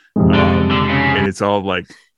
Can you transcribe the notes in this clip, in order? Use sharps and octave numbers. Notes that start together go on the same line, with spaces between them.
F2 C3 F3 G#3
D3
D3
C#3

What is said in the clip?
um, and it's all like